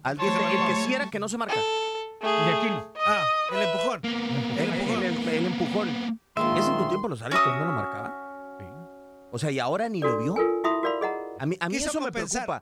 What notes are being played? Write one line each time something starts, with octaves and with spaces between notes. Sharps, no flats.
F#3 G3 A3 C5 C#5 A5 C6 C#6
A4
A3 G#4
D#5 D#6
B4 E5
A#3 B3
A#1 D#3 G#3 A#3 F4 E5 C6
C#4 F#4 E5 D#6
D4 F#4 A4 D5
F4 A4 A#4 G#5
E4 F#4 E5 B5 D#6
F#4 A#4 D5 F5 B5
G#4 D#5 F#5 A#5